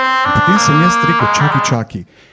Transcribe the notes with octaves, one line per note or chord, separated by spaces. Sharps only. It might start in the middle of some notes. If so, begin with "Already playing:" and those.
Already playing: C4
D4
A#3
G#3
G3
G#3